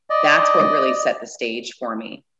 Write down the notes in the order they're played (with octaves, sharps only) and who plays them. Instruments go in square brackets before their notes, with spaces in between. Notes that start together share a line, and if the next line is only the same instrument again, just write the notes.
[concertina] D5 D#5